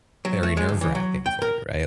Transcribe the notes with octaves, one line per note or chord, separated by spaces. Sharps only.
F#3
A3
G#3
D2
E3
F#3
G5
A#4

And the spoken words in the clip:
very nerve wracking for you, right?